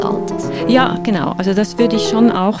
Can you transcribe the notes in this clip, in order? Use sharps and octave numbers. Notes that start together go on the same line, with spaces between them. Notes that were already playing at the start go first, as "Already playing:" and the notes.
Already playing: G3 G#3 G4 G#4
F3 F4
E4
C#3 C#4
E3 E4
F3 F4
E3 E4
G#4
G4
F4